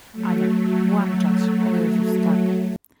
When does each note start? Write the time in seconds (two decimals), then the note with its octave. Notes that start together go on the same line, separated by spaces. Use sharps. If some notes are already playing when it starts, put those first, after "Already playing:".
0.12 F#3 A3